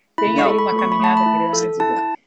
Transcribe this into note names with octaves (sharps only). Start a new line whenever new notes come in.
E4 B5
C#6
A4
B5
A3
C#6
B5
A3 A5
B5
E4
A4
E4 A5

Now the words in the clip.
tem não, aí uma caminhada grande.